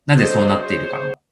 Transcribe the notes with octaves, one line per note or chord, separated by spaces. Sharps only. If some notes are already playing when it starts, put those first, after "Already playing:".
F#3 D4 F4 A4 C5 D#5
G#4 C5 C#5